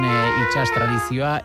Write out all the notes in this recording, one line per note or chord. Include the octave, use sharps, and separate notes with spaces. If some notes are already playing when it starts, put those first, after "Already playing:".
Already playing: F4
A4
A#4
B4
A#4
A4
G#4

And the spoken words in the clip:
e, itxas tradizioa,